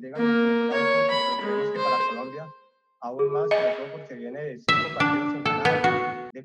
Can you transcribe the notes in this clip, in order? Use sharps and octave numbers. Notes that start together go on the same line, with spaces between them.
A#3
C#5
B5
G#3
C5
G#4
D#5
E5
D4
A4
B3
F#4